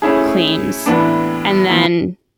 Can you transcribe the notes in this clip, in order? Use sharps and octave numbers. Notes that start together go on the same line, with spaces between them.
A3 C#4 E4 G#4
A2 E3 B3 D4
E3 B3